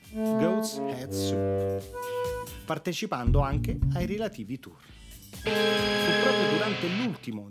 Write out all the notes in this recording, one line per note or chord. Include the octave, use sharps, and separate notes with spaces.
A3
C#3
G2
B4
F1
F4
A#1
D3
C#3
A3
B2 G#3 C4 A4 G#6